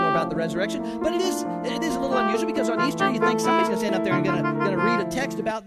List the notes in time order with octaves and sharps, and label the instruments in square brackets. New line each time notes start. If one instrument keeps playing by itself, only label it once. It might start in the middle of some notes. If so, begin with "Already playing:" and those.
Already playing: [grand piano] A3 C#4 E4 [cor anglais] G4
[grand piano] F3
A3
E4
A#3
F4
D4
F3
A#3
F4
[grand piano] A3 [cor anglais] G4
[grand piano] A4
E4
[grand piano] E3 [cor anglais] F4
[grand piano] A3 [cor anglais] G4
[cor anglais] F4 [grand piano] A4
[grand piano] A3 [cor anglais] E4
[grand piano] A#4
E4
[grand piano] D3 [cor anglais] F4
[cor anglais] F4
[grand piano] A3
[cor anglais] F4
[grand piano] A#4
[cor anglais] F4
[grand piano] F3 [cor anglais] F4
[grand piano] E4
A3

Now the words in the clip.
more about the resurrection. But it is, it is a little unusual because on Easter you think somebody's going to stand up there and going to read a text about